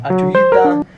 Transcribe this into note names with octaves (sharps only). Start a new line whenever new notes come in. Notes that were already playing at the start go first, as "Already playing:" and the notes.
F#3
C5
A#4
D4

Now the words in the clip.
a Chuyita,